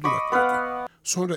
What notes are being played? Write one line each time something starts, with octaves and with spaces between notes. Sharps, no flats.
D#5 B5 C#6 D6
B3 B4 F5 F#5